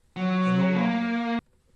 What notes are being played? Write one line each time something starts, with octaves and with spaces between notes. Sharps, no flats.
F#3
A#3